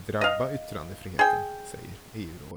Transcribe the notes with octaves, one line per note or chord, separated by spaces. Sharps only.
D#5 F5
G#4 G5